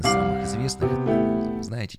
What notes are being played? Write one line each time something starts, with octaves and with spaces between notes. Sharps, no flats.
C2 G3 F5 D6 C7 F#7
C3 B3 G4
A3 B3 E4 G4